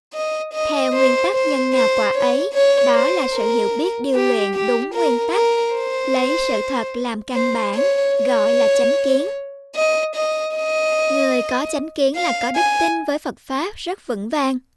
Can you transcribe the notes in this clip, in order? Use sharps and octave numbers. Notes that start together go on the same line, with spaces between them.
D#5
D#5
C5
C5
C5
C#5
C#5
C5
A#4
G4
G4
A#4
A#4
C5
C5
C#5
C#5
D#5
D#5
D#5
F5
G#5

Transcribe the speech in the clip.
Theo nguyên tắc nhân nào quả ấy, đó là sự hiểu biết điều luyện đúng nguyên tắc, lấy sự thật làm căn bản, gọi là chánh kiến. Người có chánh kiến là có đức tin với Phật Pháp rất vững vàng,